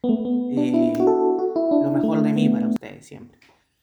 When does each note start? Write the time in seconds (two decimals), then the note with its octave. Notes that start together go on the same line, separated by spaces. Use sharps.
0.04 B3
0.09 A3
0.25 B3
0.57 D4
0.74 E4
1.00 F#4
1.07 A4
1.39 F#4
1.56 E4
1.71 D4
2.03 A3
2.36 B3